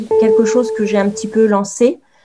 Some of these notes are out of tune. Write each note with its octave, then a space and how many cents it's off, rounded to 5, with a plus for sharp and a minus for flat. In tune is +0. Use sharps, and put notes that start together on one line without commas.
A4 +0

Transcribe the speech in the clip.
quelque chose que j'ai un petit peu lancé.